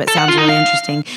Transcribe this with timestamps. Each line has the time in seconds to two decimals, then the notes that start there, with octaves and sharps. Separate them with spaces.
0.08 A4
0.18 F#5
0.28 F4
0.39 D#4
0.49 F5